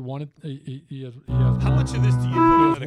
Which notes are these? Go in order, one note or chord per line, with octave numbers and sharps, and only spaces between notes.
B1
C2
B2
E4